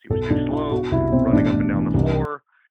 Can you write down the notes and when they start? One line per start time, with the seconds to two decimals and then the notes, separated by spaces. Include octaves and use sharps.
0.10 B1 A4
0.30 B1 D4
0.50 B2 E4
0.71 B2 F#4
0.91 C2 E4
1.12 B2 C4
1.33 A1 D4
1.53 A1
1.74 E3
1.94 C2